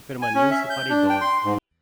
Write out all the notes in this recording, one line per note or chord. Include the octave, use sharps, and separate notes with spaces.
G#5
C#4
E5
G6
D4
G5
C6
G#2